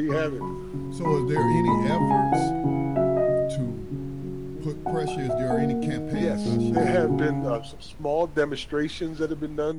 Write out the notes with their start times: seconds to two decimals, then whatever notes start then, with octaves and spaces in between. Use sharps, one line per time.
0.09 C#3 C#6
0.41 F#3 B5
0.73 C#3
1.05 F#3 B5
1.36 A#2 A#5
1.68 G#3 B5
1.90 A#5
2.00 C#3
2.10 G#5
2.32 E3 F#5
2.64 C#3
2.95 F#3 E5
3.17 D#5
3.27 C#3
3.59 F#3
3.91 C#3
4.22 F#3
4.55 D#3
4.86 F#3 F#5
5.08 F#5
5.18 B2
5.29 E5
5.50 A#3 F#5
5.82 D#3
6.13 G#3
6.45 A#2
6.77 F#3 F#5
7.09 C#3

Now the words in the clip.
you have it. So, is there any efforts to put pressure? Is there any campaigns? I Yes, should there say? have been uh, some small demonstrations that have been done